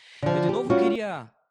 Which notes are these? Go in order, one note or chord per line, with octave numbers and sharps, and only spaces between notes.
D3 F3
G4
G3 C#4 F4 F#4